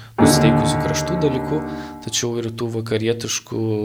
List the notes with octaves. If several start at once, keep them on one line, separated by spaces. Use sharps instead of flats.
D#2 D3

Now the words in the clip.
nusiteikusių kraštų dalykų, tačiau ir tų vakarietiškų,